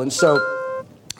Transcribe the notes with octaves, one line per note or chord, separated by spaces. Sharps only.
C5 F6
E6
F6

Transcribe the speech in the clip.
And so